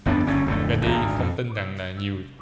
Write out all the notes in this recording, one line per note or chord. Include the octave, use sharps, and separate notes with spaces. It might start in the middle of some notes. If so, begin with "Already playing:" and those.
G1 F2 B3 D4
F#1 G2 D3 C#4
D1 F2 D3 A3
G#1 D2
F2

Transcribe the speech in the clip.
Randy không tin rằng là nhiều